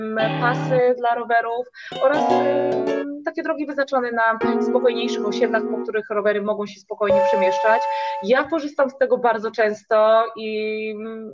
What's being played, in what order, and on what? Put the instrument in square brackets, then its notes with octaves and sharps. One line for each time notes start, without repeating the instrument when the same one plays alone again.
[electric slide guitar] D#3 C#4 G4
[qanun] C5 F#5
A#3 B3 C#4 D#5
B2 D4 C#5 C6
A3
A4 A#4 C#5 D5
[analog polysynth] A#3 B3 F#4 G#4 A#4
[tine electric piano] C#5 [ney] A5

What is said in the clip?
pasy dla rowerów oraz takie drogi wyznaczone na spokojniejszych osiedlach, po których rowery mogą się spokojnie przemieszczać. Ja korzystam z tego bardzo często i